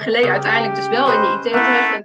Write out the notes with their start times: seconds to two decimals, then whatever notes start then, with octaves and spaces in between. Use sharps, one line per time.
0.23 C#3 G4
1.06 C#4 B4 C5 D#5
1.54 A3 A#3 E4 E5 F#5